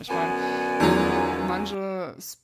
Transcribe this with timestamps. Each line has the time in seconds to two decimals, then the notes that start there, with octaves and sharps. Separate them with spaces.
0.08 F#2 D3 B3 G#5
0.80 E2 F#3 D#4 F4